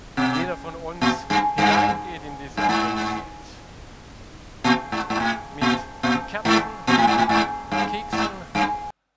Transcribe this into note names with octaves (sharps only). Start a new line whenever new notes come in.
B2
A#2
G2
G2
G2
G#2
A#2
G#2
G#2
A2
A#2
A#2
G#2
A#2
A2
G#2
A2
G#2
G2
G#2
G2